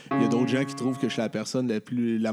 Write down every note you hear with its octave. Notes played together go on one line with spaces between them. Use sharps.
C#3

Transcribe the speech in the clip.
il y a d'autres gens qui trouvent que je suis la personne la, plus, la